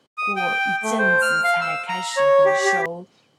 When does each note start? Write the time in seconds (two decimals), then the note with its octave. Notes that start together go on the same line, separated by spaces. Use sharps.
0.18 D#6
0.36 G5
0.83 A3
0.99 C5
1.22 F6
1.44 F5
1.61 E6
1.89 A#5
2.17 C#5
2.45 G4
2.65 G4